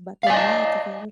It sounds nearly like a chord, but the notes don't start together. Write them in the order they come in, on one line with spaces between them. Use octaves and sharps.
F5 D5 G#5 D#5 A5